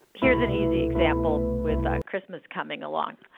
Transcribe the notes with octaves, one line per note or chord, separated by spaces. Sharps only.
C2 B2 A3 E4 B4
C2 B2 A3 E4 B4
C2 B2 A3 E4 B4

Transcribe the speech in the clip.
here's an easy example with uh, Christmas coming along.